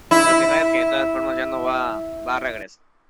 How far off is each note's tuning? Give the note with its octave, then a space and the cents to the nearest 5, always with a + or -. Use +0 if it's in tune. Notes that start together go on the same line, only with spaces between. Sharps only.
E4 -10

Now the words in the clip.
pero que sabes que de todas formas ya no va, va a regresar,